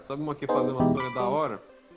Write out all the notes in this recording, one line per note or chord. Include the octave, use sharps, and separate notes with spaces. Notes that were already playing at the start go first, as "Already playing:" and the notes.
B3 D#4 G#4 C5
E2 B2 G#3 D#4 E4 G4
B5 D6
G3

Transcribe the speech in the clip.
Sabe uma que ia fazer uma Sônia da hora?